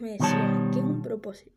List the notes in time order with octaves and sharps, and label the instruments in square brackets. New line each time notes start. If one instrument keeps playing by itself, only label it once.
[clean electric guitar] B2 D#3 F3 G3 C#5 A5